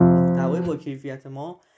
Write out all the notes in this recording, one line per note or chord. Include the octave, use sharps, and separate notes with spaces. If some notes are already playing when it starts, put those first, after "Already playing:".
Already playing: F2 C3 F3 C4